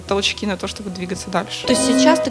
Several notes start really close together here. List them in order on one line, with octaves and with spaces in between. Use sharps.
B4 D#5 C4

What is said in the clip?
толчки на то, чтобы двигаться дальше. То есть сейчас ты